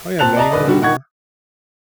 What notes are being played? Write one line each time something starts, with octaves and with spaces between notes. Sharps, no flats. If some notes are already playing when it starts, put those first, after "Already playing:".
A#2 C4 A5 F#6 F7
D5 D#5 A5 A#5
D#1 B4 D5 D#5
D3 D#3 G3 D4 F#4
D#3 D#4 F#5 C#6 G#6